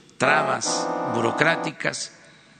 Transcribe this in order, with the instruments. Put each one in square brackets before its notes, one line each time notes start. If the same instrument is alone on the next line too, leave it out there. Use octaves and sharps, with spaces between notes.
[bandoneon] F#3 A3 C4 G#4 D#5 E5
E3 F3 B3 C4 D4 D#4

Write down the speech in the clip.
trabas burocráticas